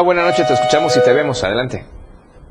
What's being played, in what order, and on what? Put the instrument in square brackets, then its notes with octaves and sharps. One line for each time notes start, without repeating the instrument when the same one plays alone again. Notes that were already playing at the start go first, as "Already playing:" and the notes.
[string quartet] D#5 F#5
[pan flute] B4